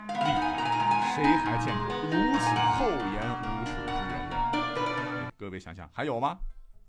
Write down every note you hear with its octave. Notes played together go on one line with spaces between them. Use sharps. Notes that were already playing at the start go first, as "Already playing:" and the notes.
Already playing: G#3
F5
B3
F5
F#5
D#4
G#5
A#2 A#5
G#5
A#5
G#3
G#5
B3
D#4 G#5
A#2
G#3
B3
D#4
A#2 A#5
G#5
A#3 F#5
D4
B2
B2
A#3
D4
B2 F#5
B2
A#3
D4 D5
B2 B4
D5
B2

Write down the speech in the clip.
历史上谁还见过如此厚颜无耻之人类？哎，各位想想，还有吗？